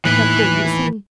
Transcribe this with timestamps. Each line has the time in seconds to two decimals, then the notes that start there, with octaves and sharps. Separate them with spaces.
0.05 D#2 A2 E3 B4 F#6